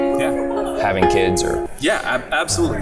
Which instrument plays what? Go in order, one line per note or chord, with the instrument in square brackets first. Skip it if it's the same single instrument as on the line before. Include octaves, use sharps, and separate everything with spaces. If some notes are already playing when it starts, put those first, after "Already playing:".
Already playing: [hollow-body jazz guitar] C#4 F4
F4 G#4